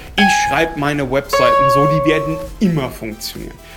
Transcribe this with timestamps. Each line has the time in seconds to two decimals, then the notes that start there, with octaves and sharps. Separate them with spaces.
0.18 G#5
1.33 C#5